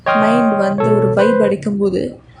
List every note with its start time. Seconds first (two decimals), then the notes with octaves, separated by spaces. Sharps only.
0.06 C#5 D#5 G5 C6 D#6 F6
0.78 B2 A4 C#5
1.19 B4 C5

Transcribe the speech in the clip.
மைண்ட் வந்து ஒரு வைப் அடிக்கும்போது